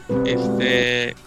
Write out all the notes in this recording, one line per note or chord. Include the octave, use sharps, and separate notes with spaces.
B2 G3 C4 B4
F4 F#4 A4
G#3
B3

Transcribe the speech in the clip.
este.